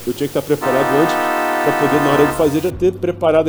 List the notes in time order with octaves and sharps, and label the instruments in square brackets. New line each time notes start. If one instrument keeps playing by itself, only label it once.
[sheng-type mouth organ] B3 D#4 F4 G4 A4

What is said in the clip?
Eu tinha que estar preparado antes para poder, na hora de fazer, já ter preparado